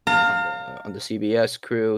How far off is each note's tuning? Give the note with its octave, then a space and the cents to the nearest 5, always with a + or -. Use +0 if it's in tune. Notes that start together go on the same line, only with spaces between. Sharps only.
F5 +15 A#5 -40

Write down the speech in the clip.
on the on the CBS crew.